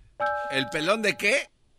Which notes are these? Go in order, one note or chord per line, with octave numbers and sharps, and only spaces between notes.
D5 G#5 E6 G6